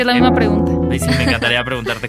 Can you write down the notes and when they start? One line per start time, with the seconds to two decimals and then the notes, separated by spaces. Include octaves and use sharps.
0.19 E2 E3 F3 B3 C#4
1.01 E2 E5
1.45 G#6